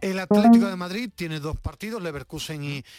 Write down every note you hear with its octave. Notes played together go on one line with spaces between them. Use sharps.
G#3
A#3